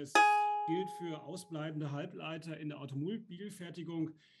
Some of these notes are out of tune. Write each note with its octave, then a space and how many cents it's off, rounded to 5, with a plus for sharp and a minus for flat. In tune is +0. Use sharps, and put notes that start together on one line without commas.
G#4 +5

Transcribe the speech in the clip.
Es gilt für ausbleibende Halbleiter in der Automobilfertigung,